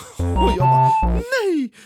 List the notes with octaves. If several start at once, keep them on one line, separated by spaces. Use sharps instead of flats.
F2
B1 A#5
C3 A5
A#1